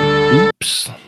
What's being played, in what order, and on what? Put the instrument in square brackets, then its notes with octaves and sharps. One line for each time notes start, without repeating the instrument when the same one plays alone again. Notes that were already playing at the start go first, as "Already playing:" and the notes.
Already playing: [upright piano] D2 D3 G3 D4 [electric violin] A4